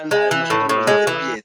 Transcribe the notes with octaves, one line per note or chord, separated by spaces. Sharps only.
G#3
E3
A2
A2
G#3
E3